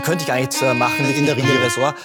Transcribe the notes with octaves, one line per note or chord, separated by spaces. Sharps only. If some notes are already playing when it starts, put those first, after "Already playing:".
Already playing: C#4
D#4
F4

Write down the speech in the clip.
könnte ich gar nicht äh, machen in der Regierung. Ressort.